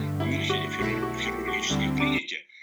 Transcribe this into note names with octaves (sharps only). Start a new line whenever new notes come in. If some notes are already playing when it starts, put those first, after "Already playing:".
Already playing: G2 D3 A3
E4
F#4
B1 B2 A3 E4 F#4 A4
F#4
G4
F#4
D2 D3 G3 C4 E4
D4